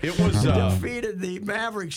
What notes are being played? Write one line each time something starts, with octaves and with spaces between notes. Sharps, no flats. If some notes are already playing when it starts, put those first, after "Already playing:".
F3
F#2
G#2
C3
F#2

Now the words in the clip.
It was, um, defeated the Mavericks.